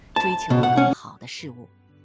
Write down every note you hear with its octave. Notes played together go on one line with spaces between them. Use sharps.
A5
B2
F#5
C#4